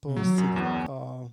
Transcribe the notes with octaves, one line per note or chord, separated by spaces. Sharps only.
F#3
F#2
E2